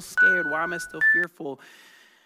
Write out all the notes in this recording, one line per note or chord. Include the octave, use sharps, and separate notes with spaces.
F#6
A6